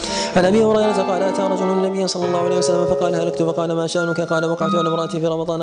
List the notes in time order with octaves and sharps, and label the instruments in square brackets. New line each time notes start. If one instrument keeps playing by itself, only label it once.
[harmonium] G3 A3 A#4
A2 D3 G3
B3 G4 G#4 F5 G5 A5
B3 D4 D#4 A4
D#4 G4 E5
[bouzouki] C#3 F#3
[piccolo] F6
[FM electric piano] C5
[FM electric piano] G3 [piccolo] D#6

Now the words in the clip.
عن أبي هريرة قال أتى رجل النبي صلى الله عليه وسلم فقال هلكت فقال ما شأنك؟ قال وقعت على امرأتي في رمضان.